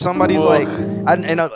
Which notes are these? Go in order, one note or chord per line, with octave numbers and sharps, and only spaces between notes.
D4
A2 E3 G3 D#4
A2 E3 G3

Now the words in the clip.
somebody's like, I, and uh,